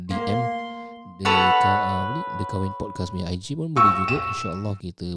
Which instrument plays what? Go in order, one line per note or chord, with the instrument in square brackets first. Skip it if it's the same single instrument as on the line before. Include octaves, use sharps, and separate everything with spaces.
[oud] A#3 [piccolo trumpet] C6
[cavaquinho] A4 B4 C#5 F#5
[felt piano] C#6 E6
E7